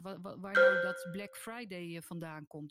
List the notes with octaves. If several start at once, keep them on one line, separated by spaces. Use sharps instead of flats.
C5 F6 G6